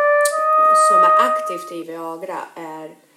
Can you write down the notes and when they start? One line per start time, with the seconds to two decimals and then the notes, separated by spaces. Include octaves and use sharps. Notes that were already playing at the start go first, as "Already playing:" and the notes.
Already playing: D5
0.34 D#5